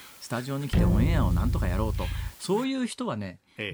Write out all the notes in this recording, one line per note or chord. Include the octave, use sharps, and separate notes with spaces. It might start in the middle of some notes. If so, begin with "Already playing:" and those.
E1 A1 F3